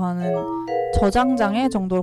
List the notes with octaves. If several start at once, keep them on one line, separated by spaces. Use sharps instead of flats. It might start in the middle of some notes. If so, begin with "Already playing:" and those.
G#4 C#5 E5 F#5
E4 A#5 D6
G#4 A#4 B4 F5 F#5
C4 C#5 F5
C4
A4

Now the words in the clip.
하는 저장 장애 정도로